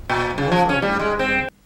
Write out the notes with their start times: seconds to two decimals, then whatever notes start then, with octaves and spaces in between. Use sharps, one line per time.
0.09 A#2
0.38 C#3
0.52 F3
0.69 C#4
0.82 G3
1.00 G#3
1.19 C4